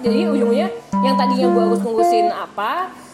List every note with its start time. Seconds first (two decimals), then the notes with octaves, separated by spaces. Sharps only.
0.06 G#3 A#4
0.93 G3 B5
1.41 F4
1.98 F4 F5